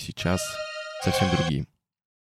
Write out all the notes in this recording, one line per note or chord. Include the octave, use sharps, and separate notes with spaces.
D#5 F6
C5 F#5 G5 C#6 G6 G#6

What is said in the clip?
сейчас совсем другие.